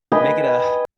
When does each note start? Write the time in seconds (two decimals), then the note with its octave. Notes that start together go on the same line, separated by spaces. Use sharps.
0.12 B4 D#5 G5 G#5